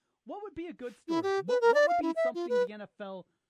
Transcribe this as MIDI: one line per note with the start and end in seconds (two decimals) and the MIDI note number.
1.08 1.19 64
1.23 1.40 67
1.48 1.60 71
1.61 1.73 70
1.74 1.86 74
1.88 2.00 77
2.02 2.11 64
2.16 2.28 76
2.34 2.46 65
2.49 2.62 71